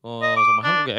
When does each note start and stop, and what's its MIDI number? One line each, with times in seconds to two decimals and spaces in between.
0.22 0.34 75
0.37 0.56 86
0.64 0.82 62